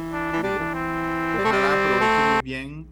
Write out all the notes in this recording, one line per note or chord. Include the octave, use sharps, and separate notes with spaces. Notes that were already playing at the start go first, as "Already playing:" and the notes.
Already playing: E3
D4
E3
G3 D4
E3
C4
G3
A3
G3
C4
A3